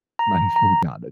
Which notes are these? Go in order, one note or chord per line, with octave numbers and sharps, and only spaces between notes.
A#5
A#5